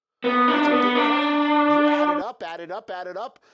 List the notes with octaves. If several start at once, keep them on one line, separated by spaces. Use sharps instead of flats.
B3
D4
D4
B3
D4